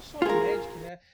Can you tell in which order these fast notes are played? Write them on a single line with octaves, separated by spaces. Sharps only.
F4 G#4 A#4